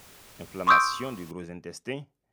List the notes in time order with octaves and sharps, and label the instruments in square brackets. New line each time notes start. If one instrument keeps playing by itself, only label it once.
[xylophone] C6 C#6 D#6 E6 G6 D7